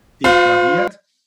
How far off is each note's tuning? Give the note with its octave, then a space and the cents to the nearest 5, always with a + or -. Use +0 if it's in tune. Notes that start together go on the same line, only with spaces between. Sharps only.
F4 +35 C5 -35 F5 +0